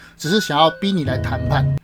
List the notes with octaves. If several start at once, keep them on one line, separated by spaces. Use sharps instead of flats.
F#6
C5
A1 E2 D#5
C#3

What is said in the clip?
只是想要逼你来谈判。